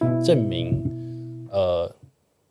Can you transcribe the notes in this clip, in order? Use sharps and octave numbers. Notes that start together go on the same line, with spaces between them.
B2 E4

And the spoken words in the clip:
证明。呃，